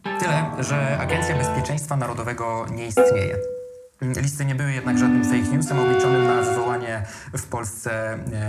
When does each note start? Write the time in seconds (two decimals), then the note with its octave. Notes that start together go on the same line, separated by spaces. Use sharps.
0.06 G3 A4 G#5 A6
0.27 A#1 D#2 D#3 E5
0.66 A#2 A3
0.94 F2
1.10 F4 A4 B4 A5 B5
1.35 A3 A4
2.97 B4
4.82 B3 D4
5.68 F#4 F5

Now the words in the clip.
Tyle, że Agencja Bezpieczeństwa Narodowego nie istnieje. Listy nie były jednak żadnym fake newsem obliczonym na wywołanie w Polsce